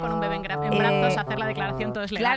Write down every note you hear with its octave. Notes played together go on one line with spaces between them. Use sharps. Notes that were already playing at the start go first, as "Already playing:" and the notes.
Already playing: E3
D3
C3
C3
D3
C3
B2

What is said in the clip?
Con un bebé en, en eh, brazos, hacer la declaración, todo es legal.